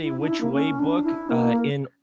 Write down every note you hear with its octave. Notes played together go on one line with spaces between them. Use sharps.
E4
D4
E4
A#3
C#4
D4
E4
A#3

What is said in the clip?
a which way book uh, in